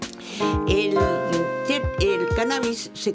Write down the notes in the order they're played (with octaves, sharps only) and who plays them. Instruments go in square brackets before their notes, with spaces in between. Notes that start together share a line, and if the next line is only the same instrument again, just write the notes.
[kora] D#3 G#3
[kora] C3 F4 [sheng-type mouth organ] C5
[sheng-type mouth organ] A#4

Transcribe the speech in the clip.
El, cannabis se